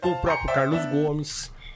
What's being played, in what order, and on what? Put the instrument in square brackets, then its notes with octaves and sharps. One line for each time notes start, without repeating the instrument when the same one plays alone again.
[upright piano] C5 F5 A5
G5 G#5 A#5 C6 G6 C#7
C5 D5 E5 G5
B3 D4 E5 E7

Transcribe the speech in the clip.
O próprio Carlos Gomes,